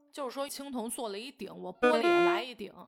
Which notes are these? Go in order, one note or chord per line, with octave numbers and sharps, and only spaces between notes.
B3
A#3
F4